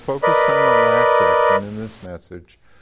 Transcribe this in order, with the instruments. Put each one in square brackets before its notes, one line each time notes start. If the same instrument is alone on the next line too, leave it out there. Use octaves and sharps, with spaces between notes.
[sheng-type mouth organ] A#4 B4 D5 D#5 B5